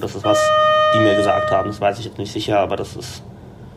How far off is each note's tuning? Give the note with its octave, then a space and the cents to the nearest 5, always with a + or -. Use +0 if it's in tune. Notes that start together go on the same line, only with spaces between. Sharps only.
D#5 -20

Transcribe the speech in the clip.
Das ist was, die mir gesagt haben. Das weiß ich jetzt nicht sicher, aber das ist,